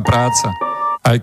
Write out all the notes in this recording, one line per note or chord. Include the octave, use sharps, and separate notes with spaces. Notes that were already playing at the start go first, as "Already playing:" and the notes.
A#5
D5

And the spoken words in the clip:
práca aj